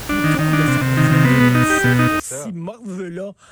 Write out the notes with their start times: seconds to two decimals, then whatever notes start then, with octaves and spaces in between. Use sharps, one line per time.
0.09 D4
0.24 D#3
0.39 D#3
0.53 D4
0.68 C3
0.81 C3
0.97 D#3
1.11 C3
1.25 B3
1.40 B2
1.55 D#4
1.70 G4
1.84 B2
1.99 D#4